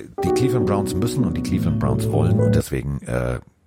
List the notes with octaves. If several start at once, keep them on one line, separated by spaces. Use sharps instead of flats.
G4
B1 F#4
B2 F#3 B3
B1
B2 F#3 B3
A1
A2 F#3 A3
A1 G4
B4
A2 F#3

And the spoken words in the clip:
die Cleveland Browns müssen und die Cleveland Browns wollen und deswegen äh,